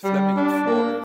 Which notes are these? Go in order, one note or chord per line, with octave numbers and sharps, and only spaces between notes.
G3
D4
A#3